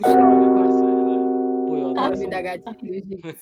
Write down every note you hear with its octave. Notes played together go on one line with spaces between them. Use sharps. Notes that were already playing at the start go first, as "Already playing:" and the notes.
C4 F#4 G4 A#4 D#5 F#5